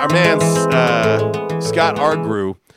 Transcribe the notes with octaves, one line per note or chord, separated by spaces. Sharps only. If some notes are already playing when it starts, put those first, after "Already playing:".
Already playing: C4
E3
G#3
E3
C4
E3
G#3
A2
G#3
B3
E3
A2
G#3
B3
E3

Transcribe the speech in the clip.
our man uh, Scott Argrew